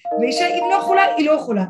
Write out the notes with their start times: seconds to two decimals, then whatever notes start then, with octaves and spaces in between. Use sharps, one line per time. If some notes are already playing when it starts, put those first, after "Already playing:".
0.05 F5
0.11 D#4 A#4 D#5
0.37 F5
0.62 A#5
0.87 F5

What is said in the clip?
ואישה אם לא יכולה, היא לא יכולה.